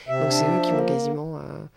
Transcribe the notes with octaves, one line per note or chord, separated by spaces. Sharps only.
C3 E5
D4
F3
A#3